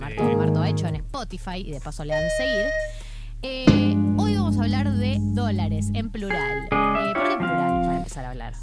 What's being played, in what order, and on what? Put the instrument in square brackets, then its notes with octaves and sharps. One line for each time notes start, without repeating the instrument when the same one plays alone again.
[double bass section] G#1 D#3 [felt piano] A#3 G#4
[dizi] D#5
[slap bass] G2 F3 G#3 D4
[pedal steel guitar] G#4
C#3 G#3 G#4 D5 D#5
E5
D4 E4 F4 G4 C#5
F3 C4 F5